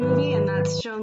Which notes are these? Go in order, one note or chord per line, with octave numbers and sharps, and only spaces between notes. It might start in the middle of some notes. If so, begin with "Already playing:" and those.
G#2 D#3 F#3 B4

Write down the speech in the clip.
movie, and that's shown